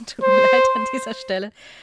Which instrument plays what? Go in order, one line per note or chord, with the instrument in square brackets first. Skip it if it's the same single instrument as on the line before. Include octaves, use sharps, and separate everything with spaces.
[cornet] C5